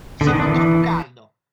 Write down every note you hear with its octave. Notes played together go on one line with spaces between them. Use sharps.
D3
B3
D#3
D4
E3